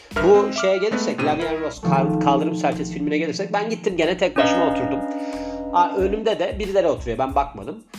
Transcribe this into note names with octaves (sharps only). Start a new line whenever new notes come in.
G2 A#4 B4 E5 F6
G#3 C4
E5 D6 F6
G#3 A3 B3 B4
A2 C3 D#7
E4 A#4
D#3 F3 A3
C#4 D4 B4 D#5 F5 A#5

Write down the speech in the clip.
bu şeye gelirsek Lavian Ross Kaldırım Serçesi filmine gelirsek ben gittim gene tek başıma oturdum. Aa, önümde de birileri oturuyor ben bakmadım.